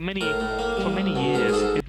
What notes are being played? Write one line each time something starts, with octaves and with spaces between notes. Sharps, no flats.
A2 A#4
A2
A#3
G3
C2
B2
G#2 A#4
G#4
G#2 A4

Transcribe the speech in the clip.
many for many years, it